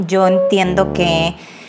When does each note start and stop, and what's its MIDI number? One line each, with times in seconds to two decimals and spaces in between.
0.22 0.48 73
0.65 1.28 38